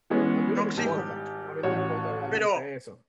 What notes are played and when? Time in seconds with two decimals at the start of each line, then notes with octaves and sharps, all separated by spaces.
0.10 E3 G#3 B3 C#4
0.77 G#1 G3 G4
1.63 A1 F#4 C#5